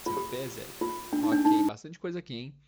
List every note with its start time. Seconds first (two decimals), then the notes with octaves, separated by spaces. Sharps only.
0.06 F4
0.17 G4
0.81 F4
1.13 D4
1.23 D#4
1.32 D4
1.45 D#4